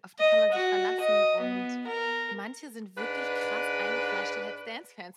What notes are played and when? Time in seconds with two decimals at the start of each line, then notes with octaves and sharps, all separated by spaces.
0.19 D#5
0.52 F#4
1.00 D#5
1.40 B3
1.86 A#4
2.97 G#2 D4 B4